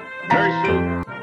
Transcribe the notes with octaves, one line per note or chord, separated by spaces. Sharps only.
E3 F5 A#5 A6 B6
F2 D7